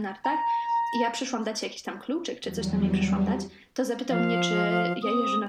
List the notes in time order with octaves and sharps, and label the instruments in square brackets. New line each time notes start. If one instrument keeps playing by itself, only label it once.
[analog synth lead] A#5
[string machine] E2 F#3 G3
[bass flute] F3 [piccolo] F5
[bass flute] C4 [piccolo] D#6